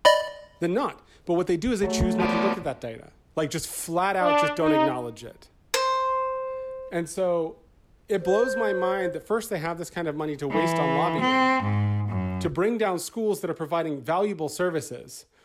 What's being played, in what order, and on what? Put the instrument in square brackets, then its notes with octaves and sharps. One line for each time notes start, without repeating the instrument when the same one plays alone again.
[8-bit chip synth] D5 D#5 B5
[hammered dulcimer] F#3 [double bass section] A3
[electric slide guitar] F3 B3 D5
[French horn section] D4
D#4
[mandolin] C5
[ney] C5
[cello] E3
C4
G#2
F#2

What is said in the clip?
than not. But what they do is they choose not to look at that data. Like just flat out, just don't acknowledge it. And so it blows my mind that first they have this kind of money to waste on lobbying to bring down schools that are providing valuable services